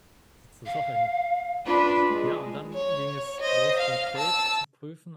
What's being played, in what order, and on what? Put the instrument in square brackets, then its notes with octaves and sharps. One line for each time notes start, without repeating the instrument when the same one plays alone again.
[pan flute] F5
[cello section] D4 B4 [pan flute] F4
[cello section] G#3
[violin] C#5
C5 D#5
F5
A5 E6